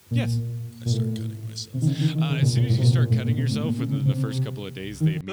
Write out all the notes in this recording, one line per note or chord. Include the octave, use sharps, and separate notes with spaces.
A#2
A#2
A2
C3
D#3
C#3
D#3
D#3
C#3
A#2
A#2
A2
C3
A#2
A#2
A2
A#2
C3
A2
A#2
C#3
C#3
C3
D#3